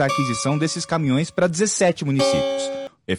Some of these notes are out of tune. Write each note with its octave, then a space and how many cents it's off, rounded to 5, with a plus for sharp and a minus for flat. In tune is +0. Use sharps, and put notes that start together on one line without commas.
C#5 +0 D6 +0
C#4 -20 G4 +5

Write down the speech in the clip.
à aquisição desses caminhões para 17 municípios.